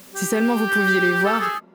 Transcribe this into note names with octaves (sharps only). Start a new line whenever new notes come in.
G4
A4
G#4